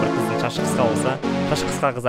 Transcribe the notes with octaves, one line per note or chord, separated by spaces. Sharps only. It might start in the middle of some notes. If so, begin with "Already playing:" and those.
Already playing: E3 A3 C#4 F4
G2 D#3 F#3 A3 D4
F2 C#3 F#3 A#3 C#4